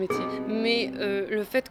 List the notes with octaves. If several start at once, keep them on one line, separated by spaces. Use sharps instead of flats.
B2 G3 C4 D#4 G#4